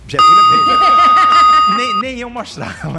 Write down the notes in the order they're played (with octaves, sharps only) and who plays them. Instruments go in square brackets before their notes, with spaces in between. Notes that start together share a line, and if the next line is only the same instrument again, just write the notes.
[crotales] D#6
D#6